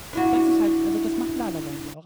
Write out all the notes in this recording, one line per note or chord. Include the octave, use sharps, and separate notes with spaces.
D4 E4 F#4